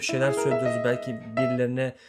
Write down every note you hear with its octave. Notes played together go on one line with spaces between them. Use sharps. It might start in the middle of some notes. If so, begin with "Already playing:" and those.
E4
G#4
A#4
E5
D#5
E5